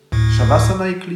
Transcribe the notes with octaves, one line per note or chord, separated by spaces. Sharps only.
D2 A2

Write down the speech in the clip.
שווסנה היא כלי